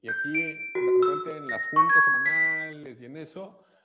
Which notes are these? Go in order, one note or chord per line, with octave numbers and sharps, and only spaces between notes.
G6
D7
F#4
E6
A#6
C#6
G#6
B6